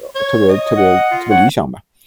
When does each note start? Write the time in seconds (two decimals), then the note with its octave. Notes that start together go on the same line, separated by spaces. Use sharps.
0.15 C#5
0.49 D#5
0.76 F#5
1.11 F4
1.31 C#5 F#5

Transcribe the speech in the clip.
特别特别特别理想吧。